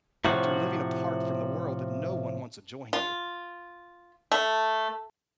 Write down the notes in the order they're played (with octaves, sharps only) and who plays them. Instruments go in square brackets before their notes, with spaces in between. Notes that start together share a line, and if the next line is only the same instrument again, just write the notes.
[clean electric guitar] A2 C3 F3 F#4
[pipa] F4
A3